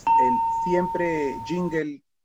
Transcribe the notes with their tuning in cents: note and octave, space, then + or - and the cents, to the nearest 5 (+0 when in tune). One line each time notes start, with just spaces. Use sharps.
A#5 -35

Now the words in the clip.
el, siempre jingle